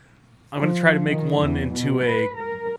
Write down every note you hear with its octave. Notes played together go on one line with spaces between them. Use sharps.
F3
D#3
E2
B2
B4
A#4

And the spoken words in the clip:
I'm going to try to make one into a